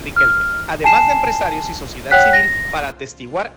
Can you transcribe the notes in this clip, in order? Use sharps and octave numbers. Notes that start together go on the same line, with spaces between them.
F6
G#5 A5 C7 E7
C#5 F#5 G5 F#6 B6
A#6